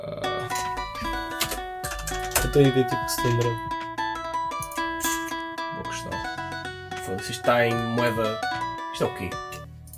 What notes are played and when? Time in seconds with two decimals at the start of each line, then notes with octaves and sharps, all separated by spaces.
0.24 F#4 D6
0.50 F#4 B5
0.77 D5 B5
0.95 D6
1.04 E4
1.13 F#5
1.31 D5 F#5
1.57 F#4
1.84 D5
2.11 F#4
2.38 D5 F#5
2.64 F#4
2.91 E4
3.18 E4
3.44 E4 B5
3.71 E4
3.98 E4 A5
4.15 E5
4.24 E4
4.34 B5
4.51 D5 D6
4.77 E4
5.04 E4 D6
5.31 E4
5.58 E4 D6
5.85 E4
6.12 E4 A5
6.24 F#5
6.38 E4 F#5
6.52 F#5
6.65 F#4 F#5
6.91 F#4
7.18 F#4
7.44 F#4
7.71 D5
7.98 E4
8.24 D5 E5
8.43 F#5
8.51 E4
8.61 B5
8.78 D5
9.05 F#4
9.32 D5